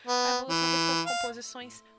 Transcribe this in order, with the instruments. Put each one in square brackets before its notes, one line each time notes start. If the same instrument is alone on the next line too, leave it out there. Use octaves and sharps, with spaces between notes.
[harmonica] B3
E3
F5